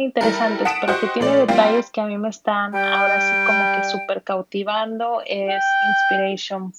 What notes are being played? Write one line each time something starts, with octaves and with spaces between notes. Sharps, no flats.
G3 E4 A4 A#4
F#5 A5 D#6 B6 D7 E7
F#4 G4 C5 D#5 F#5
A#1 A3 D5
G3 A#3 C4 F4
G3 G5
G5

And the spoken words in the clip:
interesantes, pero que tiene detalles que a mí me están ahora sí como que súper cautivando es Inspiration